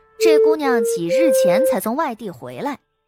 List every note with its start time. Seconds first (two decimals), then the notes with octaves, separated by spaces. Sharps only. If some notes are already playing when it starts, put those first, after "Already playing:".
0.20 A4
0.64 A#4
1.09 C5